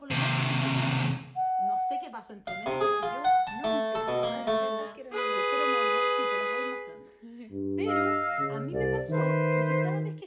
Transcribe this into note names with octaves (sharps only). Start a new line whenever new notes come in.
D#2 C3
F#5
F5
C3
G#4
F4
F#5
A5
A3
A4
B2
A#3
A3
G#4 B4
G2
D#5 F5 E6
C#3
C2 D5
D#3 B4 C5 E5